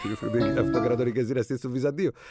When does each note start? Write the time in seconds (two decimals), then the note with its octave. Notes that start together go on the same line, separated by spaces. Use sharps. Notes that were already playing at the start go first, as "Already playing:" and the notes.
0.23 D5
0.39 C2 C#3 C#4 E4 E6 G#6
0.74 E4 A4 E5 F5 D6
0.89 A2